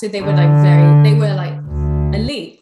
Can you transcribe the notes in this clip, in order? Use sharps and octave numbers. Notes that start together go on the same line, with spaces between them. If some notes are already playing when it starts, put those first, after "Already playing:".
D3
D2